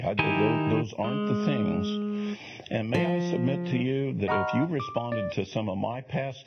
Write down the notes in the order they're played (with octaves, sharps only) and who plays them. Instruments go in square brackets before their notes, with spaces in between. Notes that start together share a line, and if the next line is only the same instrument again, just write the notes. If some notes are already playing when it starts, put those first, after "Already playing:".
[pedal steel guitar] D#3 D#4 E4 G4 G#5
G#3
[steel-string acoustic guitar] F3
[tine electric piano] D#5 F#5 A#5 B5 C#6 F6
D6
D5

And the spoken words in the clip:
I, those, aren't the things. And may I submit to you that if you responded to some of my past